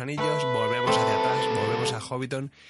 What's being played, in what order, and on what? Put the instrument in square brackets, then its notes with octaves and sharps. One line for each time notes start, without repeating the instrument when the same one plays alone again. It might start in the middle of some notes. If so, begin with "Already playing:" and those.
[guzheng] A3 [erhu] B4
[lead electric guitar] C2 A4 [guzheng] A3 C4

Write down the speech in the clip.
Anillos volvemos hacia atrás, volvemos a Hobbiton